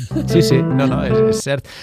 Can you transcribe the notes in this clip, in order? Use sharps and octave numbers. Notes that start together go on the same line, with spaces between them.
C2
A3
E3
C3
C2
A3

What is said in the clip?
Sí, sí, no, no, és, és cert.